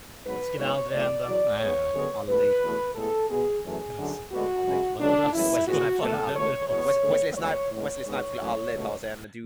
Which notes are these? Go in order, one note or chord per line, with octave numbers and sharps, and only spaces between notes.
G#2 F#3 B3 B4
G#2 F#3 B3 C#5
E2 B2 A3 D5
E2 B2 F#3
G#2 G#3 B3 C#5
F#2 D3 G#3 B3
E2 B2 A3 B4
E2 B2 A3
A2 G#3 B3 A4
B2 G#3 B3 G#4
F#2 E3 A3 G#4
F#2 D3 F#3
D2 D3 G#3 B3 F#4
F#2 C#3 G#3
C#2 C#3 F#3 D4
F#2 C#3 E3 B3 E4
A2 G#3 B3 F#4
B2 A3 A4
C#2 B2 A3 C#5
E2 B2 G#3 B3 C#5
D2 D3 G#3 B3
D2 D3 G#3 B3 C#5
A2 G#3 B3 C#5
G#2 G#3 B3 C#5
F#2 E3 A3
C#2 B2 A3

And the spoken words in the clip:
Det skulle aldrig hända. Nej, nej, nej. Aldrig. Rasse. Aldrig. Vadå rasse? Wesley Vad Snipes skulle? Wes- Wesley, Snipe, Wesley Snipes skulle aldrig ta sig en Doobie.